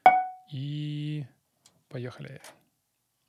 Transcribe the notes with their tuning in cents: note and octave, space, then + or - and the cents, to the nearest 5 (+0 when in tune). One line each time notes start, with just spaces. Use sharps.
F#5 +5